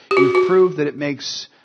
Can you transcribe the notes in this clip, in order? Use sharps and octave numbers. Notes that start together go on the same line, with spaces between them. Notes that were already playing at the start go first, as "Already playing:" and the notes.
G4
F#4
F#4